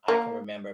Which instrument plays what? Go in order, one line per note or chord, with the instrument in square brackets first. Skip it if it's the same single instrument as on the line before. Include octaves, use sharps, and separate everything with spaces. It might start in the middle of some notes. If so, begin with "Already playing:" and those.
[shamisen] A#3